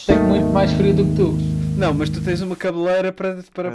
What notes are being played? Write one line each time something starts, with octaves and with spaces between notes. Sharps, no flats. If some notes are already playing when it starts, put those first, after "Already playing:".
G#1 D#2 D#3 A3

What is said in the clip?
porque tenho muito mais frio do que tu. Não, mas tu tens uma cabeleira para, para Ah.